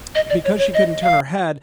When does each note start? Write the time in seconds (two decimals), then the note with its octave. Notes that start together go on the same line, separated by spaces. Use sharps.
0.15 D#5
0.30 D5
0.45 C#5
0.59 C#5
0.74 D#5
1.03 F5